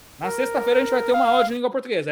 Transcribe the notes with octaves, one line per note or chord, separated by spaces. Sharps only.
A#4
F5